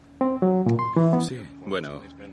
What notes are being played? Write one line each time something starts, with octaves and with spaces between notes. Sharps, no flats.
C4
F#3
A#2
C6
E3
B3